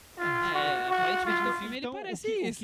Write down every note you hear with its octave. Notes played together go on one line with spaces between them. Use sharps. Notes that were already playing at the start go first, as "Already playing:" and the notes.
F4
F#4
F#4
F4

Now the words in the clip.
É. É, aparentemente no filme então, ele parece o que, isso.